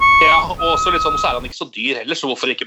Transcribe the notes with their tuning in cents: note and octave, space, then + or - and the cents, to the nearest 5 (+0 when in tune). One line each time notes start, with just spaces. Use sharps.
C#6 -5
D#6 +40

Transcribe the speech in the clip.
Ja, og også litt sånn, så er han ikke så dyr heller, så hvorfor ikke